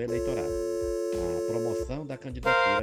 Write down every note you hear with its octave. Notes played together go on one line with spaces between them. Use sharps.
F4 A4 C#5
A#4 C5 F5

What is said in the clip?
eleitorado. A promoção da candidatura